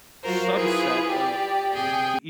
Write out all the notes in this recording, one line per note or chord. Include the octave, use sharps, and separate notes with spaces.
F#3 F4 F#4 A#4 C5
E4 F4 G#4 B4
G4 D5
C3 G#4 G5